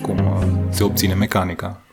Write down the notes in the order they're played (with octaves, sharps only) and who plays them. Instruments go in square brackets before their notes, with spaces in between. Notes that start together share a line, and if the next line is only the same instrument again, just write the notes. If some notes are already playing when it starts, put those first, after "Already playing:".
Already playing: [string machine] D#3 G#3 C4
[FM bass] G2
F#2
[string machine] B2 G#3 B3